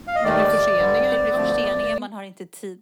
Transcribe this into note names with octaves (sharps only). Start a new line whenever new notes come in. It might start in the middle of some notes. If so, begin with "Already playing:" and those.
F5
D#5
D#2 D#3 A3 D5
G2 D3 G3
D2 D3 F3 A3